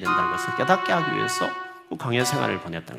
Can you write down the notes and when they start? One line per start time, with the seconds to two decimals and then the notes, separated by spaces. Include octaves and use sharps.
0.05 F4 F#4 C6 D#6
2.20 D5 F#5 B5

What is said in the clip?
된다는 것을 깨닫게 하기 위해서 광야 생활을 보냈던